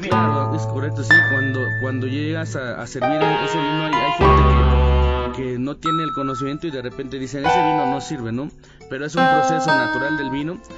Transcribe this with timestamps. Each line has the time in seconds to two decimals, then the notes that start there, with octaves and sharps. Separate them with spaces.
0.11 A2
1.11 A6
3.01 D#5 G5
3.22 D#4 G#4 A#4
3.93 F4 B5
4.21 C#2 B2 G4 B5 C#6
5.86 E6
7.44 B4 F#5 G5 A5
9.17 C4
9.68 D#4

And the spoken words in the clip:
vino. Claro, es correcto, sí. Cuando, cuando llegas a, a servir e, ese vino, hay, hay gente que que no tiene el conocimiento y de repente dicen ese vino no sirve, ¿no? Pero es un proceso natural del vino.